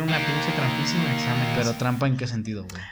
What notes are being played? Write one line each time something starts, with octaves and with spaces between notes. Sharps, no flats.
D#3 A#3